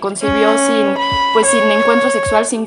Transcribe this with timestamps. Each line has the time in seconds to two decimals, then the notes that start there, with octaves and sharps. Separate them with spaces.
0.23 C#4
0.98 B5
1.45 C#5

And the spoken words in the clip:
concibió sin, pues, sin encuentro sexual, sin